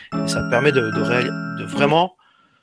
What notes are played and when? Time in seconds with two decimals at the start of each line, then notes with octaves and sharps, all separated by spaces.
0.12 E3 G#3 C#4 E6
0.32 F6
0.52 G6
0.73 F6
0.92 E3 G#3 C#4 E6
1.05 F6
1.16 E6
1.73 G#3 C#4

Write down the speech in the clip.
et ça permet de, de, vraiment